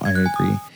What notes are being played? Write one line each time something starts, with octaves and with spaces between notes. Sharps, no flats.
G#6
F#6
G#5
D#6